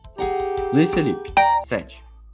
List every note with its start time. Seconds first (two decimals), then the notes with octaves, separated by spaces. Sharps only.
0.18 G4 G#4 F#5 A#5
1.37 D5 G5 A#5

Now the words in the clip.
Luiz Felipe, 7.